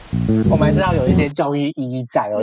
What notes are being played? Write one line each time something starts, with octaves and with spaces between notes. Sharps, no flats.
A#1
A2
G#1 C#2 F#2
D#2 D3 G#3
D#1
F2 A#2 F#3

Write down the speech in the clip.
我们还是要有一些教育意义在哦。